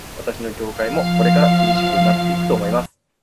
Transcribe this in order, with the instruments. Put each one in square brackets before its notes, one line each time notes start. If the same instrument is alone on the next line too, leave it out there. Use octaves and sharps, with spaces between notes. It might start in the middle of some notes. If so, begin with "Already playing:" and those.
[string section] F3 F5